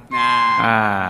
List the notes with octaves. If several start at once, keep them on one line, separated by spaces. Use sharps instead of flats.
C6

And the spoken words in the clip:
น่าอ้า